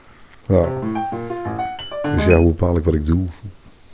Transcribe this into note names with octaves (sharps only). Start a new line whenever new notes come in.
C3
A2
G5
A#2
F4
A1
F#5
F#7
D5
D3
G#3
D#7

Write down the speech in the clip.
Ja. Dus ja, hoe bepaal ik wat ik doe?